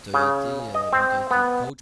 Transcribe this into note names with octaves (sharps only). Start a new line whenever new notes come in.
C#3
D#5
C4
B3